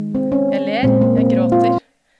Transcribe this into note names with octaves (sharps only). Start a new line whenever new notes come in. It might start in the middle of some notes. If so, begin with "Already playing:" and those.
Already playing: D#3 G#3
C4
C#4
A#2 G#3 C4
A#3
C4
F4